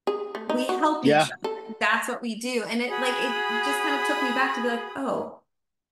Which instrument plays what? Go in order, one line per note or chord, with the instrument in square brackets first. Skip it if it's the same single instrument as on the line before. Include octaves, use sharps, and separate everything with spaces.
[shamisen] G#4
A3
D#4
F#4
A4
[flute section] F#4 G#4 B5 D#6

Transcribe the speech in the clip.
We help each Yeah, other. That's what we do. And it like it just kind of took me back to be like, oh,